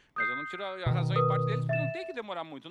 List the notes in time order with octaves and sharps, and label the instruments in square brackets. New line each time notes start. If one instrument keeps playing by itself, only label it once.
[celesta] D#6 G6 C7
[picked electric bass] B2 D#3
[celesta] A#4 B4 D#6
E5 A6 E7